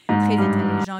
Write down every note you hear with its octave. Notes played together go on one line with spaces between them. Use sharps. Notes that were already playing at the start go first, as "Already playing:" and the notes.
G#2
G2